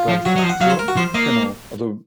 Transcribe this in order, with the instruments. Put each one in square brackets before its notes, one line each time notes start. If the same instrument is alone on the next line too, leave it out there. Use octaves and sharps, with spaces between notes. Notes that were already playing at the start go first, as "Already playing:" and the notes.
Already playing: [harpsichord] F4
[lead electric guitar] F3
[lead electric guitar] F#3 [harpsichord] F#4
[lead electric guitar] F#3 [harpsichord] D#5
[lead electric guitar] F3
[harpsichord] F#5
[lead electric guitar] F#3 [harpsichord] F5
[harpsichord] C5
A#4
F#4
[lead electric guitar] F3 [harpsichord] C5
[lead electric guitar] A#3 [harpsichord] D#5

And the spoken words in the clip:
glaube ich, auch. Sören? Genau, also